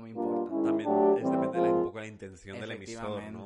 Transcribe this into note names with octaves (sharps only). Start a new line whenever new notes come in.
B2 G3 A#3 D4 F4
D#3 G#3 C#4 E4
F#3 A3 D4 G4
A2 E3 G3 C4
A#2 F3 G#3 C4 F4